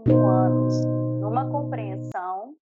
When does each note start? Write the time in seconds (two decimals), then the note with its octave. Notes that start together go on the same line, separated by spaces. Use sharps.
0.06 B2 D#4 C5